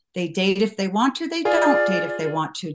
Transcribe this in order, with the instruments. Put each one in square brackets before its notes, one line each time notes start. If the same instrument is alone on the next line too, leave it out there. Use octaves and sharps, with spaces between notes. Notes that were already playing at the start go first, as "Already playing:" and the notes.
[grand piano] F4 G#4 [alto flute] D5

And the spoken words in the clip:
They date if they want to, they don't date if they want to.